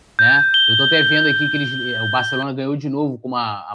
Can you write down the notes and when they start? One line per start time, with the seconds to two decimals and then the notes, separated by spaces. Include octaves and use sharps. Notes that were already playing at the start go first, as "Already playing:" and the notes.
0.19 G6
0.54 G7